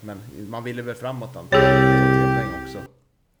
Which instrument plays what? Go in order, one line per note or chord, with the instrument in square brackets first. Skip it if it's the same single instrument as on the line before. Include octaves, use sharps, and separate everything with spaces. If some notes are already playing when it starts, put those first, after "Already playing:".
[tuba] C2 [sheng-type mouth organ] G4 [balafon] G#4 C#5